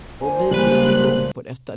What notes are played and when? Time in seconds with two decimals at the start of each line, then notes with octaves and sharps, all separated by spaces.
0.22 A#2 D4 C5 G#5
0.51 C#2 G3 A#3 B4 F#6